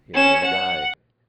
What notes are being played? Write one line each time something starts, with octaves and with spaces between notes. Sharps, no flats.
C#4 E7
F#5